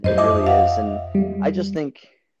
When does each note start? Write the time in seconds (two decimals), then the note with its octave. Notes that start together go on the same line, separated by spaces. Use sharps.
0.04 F#2 G4 C5 D#5
0.18 F2 D#5 E5 D6
0.46 F5 F#5
1.15 G3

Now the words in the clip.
It really is. And I just think